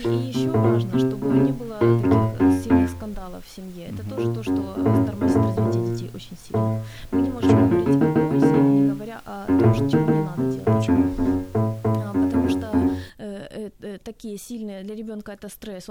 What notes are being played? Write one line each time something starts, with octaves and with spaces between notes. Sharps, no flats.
A#2
C3
A2
A#2
C3
C#3
C3
C#3
A#2
F#2
A2
F#2
F2
A#2
F#2
F#2
A2
F#2
F2
F#2
A2
A2
A#2
A2
F#2
F#2
A2
F#2
F3
C#3
D#3
D#3
C#3
D#3
C#3
F#2
A#2
A2
C#3
D#3
D#3
C3
A2
F2
F#2
F2
F#2
A2
A2
F#2
F2
F#2
F2
F#2